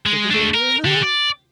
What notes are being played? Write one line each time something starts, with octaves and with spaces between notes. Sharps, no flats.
G#3
A3 D4
A#4
D3
D5